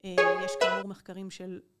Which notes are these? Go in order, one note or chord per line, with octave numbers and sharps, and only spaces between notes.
G#4 C#5
B4 E5